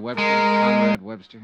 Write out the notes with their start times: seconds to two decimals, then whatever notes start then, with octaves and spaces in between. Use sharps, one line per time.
0.18 G#3 A#4